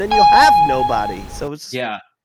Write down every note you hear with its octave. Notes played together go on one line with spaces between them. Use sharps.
G#5